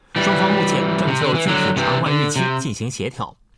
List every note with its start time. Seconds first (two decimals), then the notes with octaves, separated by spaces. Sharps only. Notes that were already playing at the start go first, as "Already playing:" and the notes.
0.16 E3 G3
1.07 C3
1.21 D3
1.34 E3
1.48 D3 F#3
1.76 C3 E3
2.06 D3
2.36 C3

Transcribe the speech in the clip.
双方目前正就具体传唤日期进行协调。